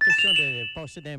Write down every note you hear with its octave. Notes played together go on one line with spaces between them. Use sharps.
A6
E7
F7
F#7
E7